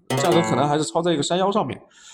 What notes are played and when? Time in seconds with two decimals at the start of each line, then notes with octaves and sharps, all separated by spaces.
0.10 C3
0.17 C#3
0.25 F2
0.32 A2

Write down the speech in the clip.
价格可能还是抄在一个山腰上面。